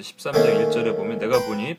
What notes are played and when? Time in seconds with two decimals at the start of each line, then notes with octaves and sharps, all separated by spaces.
0.33 D#3 A3 A#3 C#4 D#4
1.33 B4 G5 A#5 C6